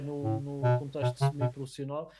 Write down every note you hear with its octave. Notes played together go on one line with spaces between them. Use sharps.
A2
B2
B2
C#3
B2